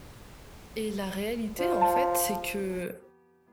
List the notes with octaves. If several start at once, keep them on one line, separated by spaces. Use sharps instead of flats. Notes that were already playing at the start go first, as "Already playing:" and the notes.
F3
A5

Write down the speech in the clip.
et la réalité en fait, c'est que